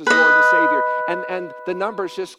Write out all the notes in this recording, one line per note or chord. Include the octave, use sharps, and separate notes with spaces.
B4 D#5